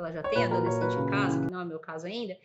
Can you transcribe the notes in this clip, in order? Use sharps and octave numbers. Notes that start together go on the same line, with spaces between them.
C#5
A#2 B4
F#3 A#4
A#2 C#5
F#3 B4
C#3
C#3
E3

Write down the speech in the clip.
ela já tem adolescente em casa, que não é o meu caso ainda,